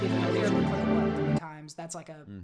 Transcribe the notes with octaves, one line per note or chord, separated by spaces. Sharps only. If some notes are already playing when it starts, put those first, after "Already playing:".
Already playing: A2 F#3 C4 E4 A4
G4
E2 D3 A3 D4